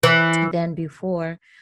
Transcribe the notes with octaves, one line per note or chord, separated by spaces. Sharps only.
E3